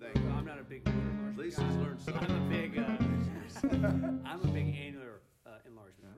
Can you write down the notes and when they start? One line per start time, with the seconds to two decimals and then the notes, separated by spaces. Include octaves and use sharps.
0.15 C2 C3 A3
0.86 C2 C3 G#3
1.58 F2 C#3
2.07 D#3
2.15 E3
2.21 F3
2.29 F#2 F#3
2.32 C#3
2.53 G#3
2.77 A#3
2.88 A3
3.00 F2 C3 A#3
3.64 C#4
3.72 F2 C#3 C4
4.44 F#2 D3